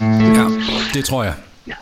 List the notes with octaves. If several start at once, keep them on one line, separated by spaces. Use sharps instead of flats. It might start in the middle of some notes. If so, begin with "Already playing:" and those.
Already playing: A2
A3